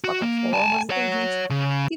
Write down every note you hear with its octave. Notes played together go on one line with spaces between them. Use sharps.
F#4
A#3
G#5 A5
C#5 F#5
C#3